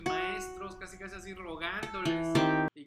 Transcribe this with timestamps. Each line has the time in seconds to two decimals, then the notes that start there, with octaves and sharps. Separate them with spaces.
0.06 F#4
1.83 A4
2.05 E3
2.35 D#3 C4 G4 A5